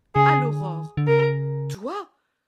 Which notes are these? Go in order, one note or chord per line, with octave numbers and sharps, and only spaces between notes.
C#3 G#4
D3
D#3
D3
C#3 A#4